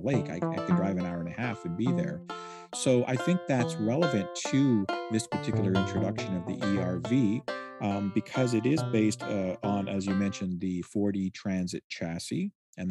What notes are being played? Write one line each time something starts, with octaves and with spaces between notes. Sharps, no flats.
D3 A3
E3
E4 A4 D5
F3
C4
F4 A4
F3 C4
F4 A4
B3
F4 C5
E3 B3
F4 C5
D4
F4 B4
D3 D4
A2
G2 F4 B4
A2
B2 A3
B2
C4 G4 D5
B2
A3
C4 G4 D5
G3
D4 F4
B2 G3
D4 F4
C3 G3
C4 G4